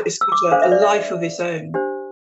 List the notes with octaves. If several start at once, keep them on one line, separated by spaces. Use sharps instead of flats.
E6
D6
D4 A4 C5 F5
E5
D5
E5
D4 G4 C5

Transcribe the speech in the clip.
a, it's got a, a, life of its own,